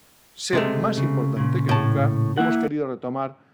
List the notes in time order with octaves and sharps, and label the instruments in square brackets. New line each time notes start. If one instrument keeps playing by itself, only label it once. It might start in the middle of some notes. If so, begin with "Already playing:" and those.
[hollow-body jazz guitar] C3 G#3 A3
[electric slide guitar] C#3
A#2 C#3
[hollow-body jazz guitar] A2 A5
[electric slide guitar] A#3 E4 F#5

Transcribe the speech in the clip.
ser más importante que nunca, hemos querido retomar